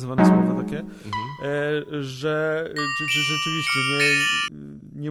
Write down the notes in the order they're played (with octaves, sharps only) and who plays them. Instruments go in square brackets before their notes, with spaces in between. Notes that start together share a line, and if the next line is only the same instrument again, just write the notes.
[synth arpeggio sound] F#3 G#3 D#4
B5
[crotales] D6 A#6
D7 E7 F#7 G7
D6 F6 C#7
A6 A#6 C#7 D#7 E7
F#7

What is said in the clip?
zwane słowo takie, Mhm. e, że czy, czy rzeczywiście nie, nie